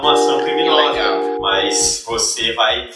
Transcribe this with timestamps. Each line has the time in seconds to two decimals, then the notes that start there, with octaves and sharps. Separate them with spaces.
0.02 D4 F4 G4 A#4 F#5 G#5